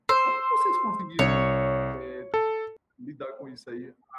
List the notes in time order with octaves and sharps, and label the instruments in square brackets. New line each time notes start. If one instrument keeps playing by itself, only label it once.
[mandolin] C5 [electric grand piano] E6
[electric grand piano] C2 [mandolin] C#5
[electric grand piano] A4